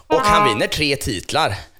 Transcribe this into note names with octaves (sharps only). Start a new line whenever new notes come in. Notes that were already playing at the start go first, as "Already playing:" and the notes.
D#4
C4
G#3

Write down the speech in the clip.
Och han vinner tre titlar